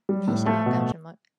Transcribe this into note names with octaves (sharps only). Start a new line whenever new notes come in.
G3
A2
A3 A4
B2